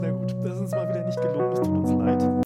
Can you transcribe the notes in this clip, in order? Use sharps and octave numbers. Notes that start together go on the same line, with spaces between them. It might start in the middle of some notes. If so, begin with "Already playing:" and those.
Already playing: B2 F#3 C#5
D#5
B4
F#4
F#2 C#3 F#3 D#4
B3
B3